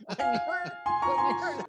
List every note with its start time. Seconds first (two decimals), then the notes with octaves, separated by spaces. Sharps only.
0.19 F5 G#5
0.86 G#5 C6
1.02 A#5 C#6
1.18 G#5 C6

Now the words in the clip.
when you're when you're